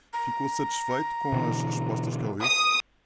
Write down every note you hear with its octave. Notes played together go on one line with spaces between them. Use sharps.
A#5
B2 D3 E3
D#6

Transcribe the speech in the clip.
Ficou satisfeito com as respostas que ouviu?